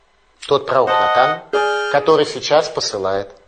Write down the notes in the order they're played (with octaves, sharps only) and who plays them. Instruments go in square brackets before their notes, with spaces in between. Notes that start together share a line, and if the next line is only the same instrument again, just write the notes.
[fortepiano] C5 A5 [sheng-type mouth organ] D#5 F#5
[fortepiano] G#4 D5 [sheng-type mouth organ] F6 G6